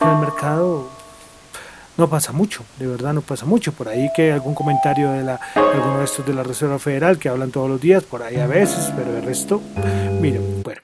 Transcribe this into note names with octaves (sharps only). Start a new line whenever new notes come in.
D4 A#4 E5 A5 C#6 D6
E5
G5
D#4 G#4 C5 C#5
D3
G#3 B3 C#4 D4 E4 F4
G2 G#3 D#7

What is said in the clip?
que en el mercado no pasa mucho, de verdad no pasa mucho. Por ahí que algún comentario de, la, de alguno de estos de la Reserva Federal que hablan todos los días, por ahí a veces, pero el resto, miren, bueno,